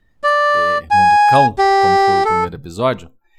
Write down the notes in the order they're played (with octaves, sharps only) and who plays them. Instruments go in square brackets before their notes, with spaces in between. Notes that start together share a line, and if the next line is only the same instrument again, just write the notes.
[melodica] D5
G#5
G4
A4